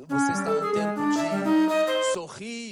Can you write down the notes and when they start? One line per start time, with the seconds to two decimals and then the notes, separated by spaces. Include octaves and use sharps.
0.10 C#4
0.33 G3
0.46 A4
0.62 G#4
0.74 G#3
0.96 D4
1.17 E5
1.31 G3
1.44 D#4
1.69 D#5
1.87 C5